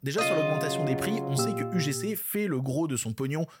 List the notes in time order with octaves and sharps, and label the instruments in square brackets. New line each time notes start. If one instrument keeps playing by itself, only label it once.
[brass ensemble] C#3 F#3 [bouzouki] F4 D#5
[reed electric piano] A#2 G4 E6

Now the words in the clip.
Déjà sur l'augmentation des prix, on sait que UGC fait le gros de son pognon